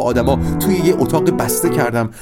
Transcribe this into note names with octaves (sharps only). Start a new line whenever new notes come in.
E2
E2
D3
F#3
E4
B2
F#3
B3
A4
B2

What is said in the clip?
آدما توی یه اتاق بسته کردم؟